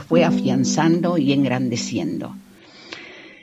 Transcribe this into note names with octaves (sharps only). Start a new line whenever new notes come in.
G3 B3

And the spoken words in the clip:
fue afianzando y engrandeciendo.